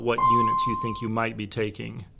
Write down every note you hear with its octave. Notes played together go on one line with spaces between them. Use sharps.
C6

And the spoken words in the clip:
what units you think you might be taking?